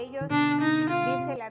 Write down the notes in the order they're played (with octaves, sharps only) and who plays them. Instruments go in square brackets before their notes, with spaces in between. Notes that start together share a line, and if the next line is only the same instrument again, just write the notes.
[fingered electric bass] D#3
[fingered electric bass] B2 D3 [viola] D4
[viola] D#4
F4
[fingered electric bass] C3